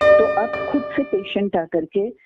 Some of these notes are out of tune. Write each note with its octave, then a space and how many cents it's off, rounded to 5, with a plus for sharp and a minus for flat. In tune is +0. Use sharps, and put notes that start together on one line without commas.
D5 +45
D5 +15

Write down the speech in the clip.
तो अब खुद से पेशेंट आकर के